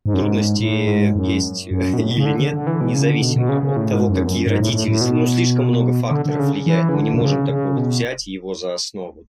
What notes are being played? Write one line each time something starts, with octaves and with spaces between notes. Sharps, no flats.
G#2
F#2
G#2
A2
G#2
F#2
F#2
B2
A2
B2
C#3
D3
D3
D3
E3
B2
C#3
D3
B2
B2
C#3
C#3
A2
G#2
F#2
E2
F#2
G#2
A2
A2
A2
B2
D3
D3
C#3
E3
C#3
D3
B2
C#3
C#3
B2